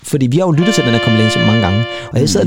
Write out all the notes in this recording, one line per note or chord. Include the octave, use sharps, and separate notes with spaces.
F4 D5